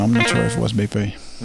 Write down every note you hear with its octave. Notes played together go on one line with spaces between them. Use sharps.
A#3
F4
A#3
F3
A#3